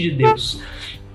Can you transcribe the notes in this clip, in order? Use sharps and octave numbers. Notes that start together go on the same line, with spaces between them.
A4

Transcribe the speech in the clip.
de Deus.